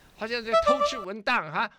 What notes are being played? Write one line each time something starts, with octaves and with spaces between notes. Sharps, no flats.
E5
D5
D5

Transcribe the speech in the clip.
好像在偷吃文旦哈。